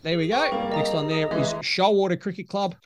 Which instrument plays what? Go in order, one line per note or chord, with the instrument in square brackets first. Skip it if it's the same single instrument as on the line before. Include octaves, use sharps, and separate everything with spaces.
[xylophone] G#4
B4 G5 C#6
[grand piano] G3 A#3 [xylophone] G#4
[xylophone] D#5 A#5 D#6
G#4
D#5 A#5 D#6
[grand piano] E3 G#3 [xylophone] E5